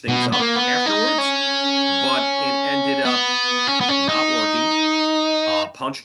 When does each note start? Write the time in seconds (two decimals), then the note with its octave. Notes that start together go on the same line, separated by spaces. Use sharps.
0.08 B2
0.33 B3
0.40 A#3
0.56 B3
0.86 D#4
1.18 C#4
3.05 B3
3.67 C#4
3.81 B3
3.89 C#4
4.09 D#4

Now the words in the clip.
things up afterwards, but it ended up not working. Uh, Punch